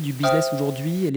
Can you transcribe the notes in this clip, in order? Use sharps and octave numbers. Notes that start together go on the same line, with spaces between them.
C5 E5 G5 D#6 F6